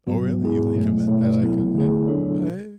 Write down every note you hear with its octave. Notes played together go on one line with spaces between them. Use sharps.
G#2 F#3 B3 F#4
G#2 G#3 B3 E4 G#4
B2 F#3 A3
B2 A3 E4 A4 C#5
F#3 B3 E4 A4
D3 A3 E4 G#4
F#3 B3 D4 A4 C#5